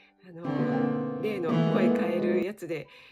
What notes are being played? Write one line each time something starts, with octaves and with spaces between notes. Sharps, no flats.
D3 C4
B3
A#3 C4
E3 A3 B3
G#3 A#3
A3 B3
F#3 G#3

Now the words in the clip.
あの、例の声変えるやつで、